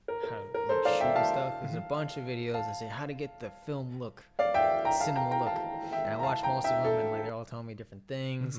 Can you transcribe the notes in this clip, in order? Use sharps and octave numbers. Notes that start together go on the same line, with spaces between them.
A#4
A#4
A#4
A4 C5
D5 F5
E5 G5
F5 A5
F5 A5
D5 F5
E5 G5
G5 A#5
F5 A5
G5 A#5
G5 A#5
F5 A5
E5 G5
A#5
F5 A5
G5 A#5
E5 G5
A4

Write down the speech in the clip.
how to like shoot and stuff, there's a Mm-hmm. bunch of videos that say how to get the film look, the cinema look, and I watched most of them, and like they're all telling me different things.